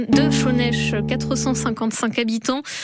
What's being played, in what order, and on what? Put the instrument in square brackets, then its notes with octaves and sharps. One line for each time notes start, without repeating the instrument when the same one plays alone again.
[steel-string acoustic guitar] D2 [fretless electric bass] C#4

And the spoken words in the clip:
Chonèche, 455 habitants.